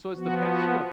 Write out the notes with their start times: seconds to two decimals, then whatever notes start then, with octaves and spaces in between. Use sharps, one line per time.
0.14 F3 B3 F#4
0.44 F#4